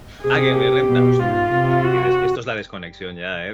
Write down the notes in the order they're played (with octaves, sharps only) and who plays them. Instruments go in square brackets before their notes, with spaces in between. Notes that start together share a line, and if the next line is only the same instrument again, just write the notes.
[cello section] C3 [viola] G#4
[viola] G4
[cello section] B2
[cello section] G#2 [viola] F4
[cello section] C3
[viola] F#4